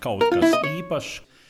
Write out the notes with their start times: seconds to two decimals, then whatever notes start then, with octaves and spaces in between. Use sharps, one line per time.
0.21 A#4
0.32 F4
0.42 E4
0.53 D#5
0.64 C#5